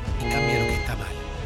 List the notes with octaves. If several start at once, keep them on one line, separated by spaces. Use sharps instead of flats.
A#2 G#4 C7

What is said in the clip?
y cambia lo que está mal.